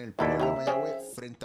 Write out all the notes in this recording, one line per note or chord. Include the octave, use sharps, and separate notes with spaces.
D#2 A#3 D#4 E4 A4 D5
A#3 G4 E5 A#5
F3 C4 C#4 G#4